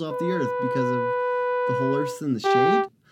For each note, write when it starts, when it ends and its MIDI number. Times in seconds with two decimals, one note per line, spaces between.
0.11 2.18 71
2.45 2.83 67